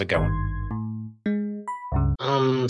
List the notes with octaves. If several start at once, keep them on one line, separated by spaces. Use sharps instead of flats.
G#1 G2 D#3 C6 G#6
A2
G#3
B5
C#2 G2 C#3